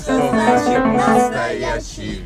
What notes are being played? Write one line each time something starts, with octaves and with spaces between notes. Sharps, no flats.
C4
B3
A3
B3
D4
B3
C4
A3
B3
A3
B3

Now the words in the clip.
что значит настоящий